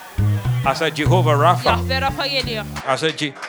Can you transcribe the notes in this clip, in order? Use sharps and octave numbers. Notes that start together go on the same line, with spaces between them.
G#2
B2
D#3
B2
F2
D3
D2